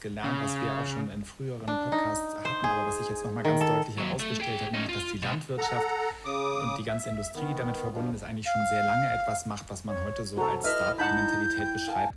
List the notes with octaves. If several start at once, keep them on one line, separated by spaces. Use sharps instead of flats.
C#3
D4
D#4
C5
G#4
D#3
A4
D#2 F#3
A3
G#4 G5
C#4 D#4
F4
B2 G#3
A4 F#5 A#5
C#3 D6 D#6
E5
D#3 B3
G2 B2 F3
F5
C#5
C3 F#4 A4 A#5
E4 B4 D#5 E5 F6
D#4 F#5 A5 B5 G6
G5
F5 G#5 A5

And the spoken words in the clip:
gelernt, was wir auch schon in früheren Podcasts hatten, aber was sich jetzt nochmal ganz deutlich herausgestellt hat, nämlich dass die Landwirtschaft und die ganze Industrie damit verbunden ist, eigentlich schon sehr lange etwas macht, was man heute so als Start-up-Mentalität beschreibt,